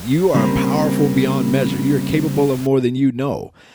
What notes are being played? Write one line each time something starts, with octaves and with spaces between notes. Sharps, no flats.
C#3 G3 A#3 C4